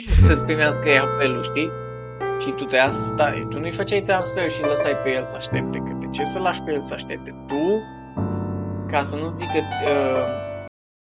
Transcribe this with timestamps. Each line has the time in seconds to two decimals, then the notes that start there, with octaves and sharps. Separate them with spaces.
0.22 B1 B2 A3 A4
0.44 A4
0.66 C5
0.88 A4
2.21 G4
2.87 B1 A2 E3 A3 A4
4.20 C5
4.42 C5
4.64 D5
4.80 D5
4.85 E5
5.52 C2 C3 E3 G3
6.18 G5
7.50 A5
8.16 G1 F#2 F#3 A3
9.42 A5
9.49 G5
9.71 F#5
9.86 D5
9.93 E5
10.15 D5